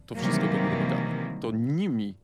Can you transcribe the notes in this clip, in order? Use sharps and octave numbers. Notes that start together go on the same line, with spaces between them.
C3 D#3 E3 F#3 G3 A#3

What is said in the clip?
to wszystko do góry nogami. To nimi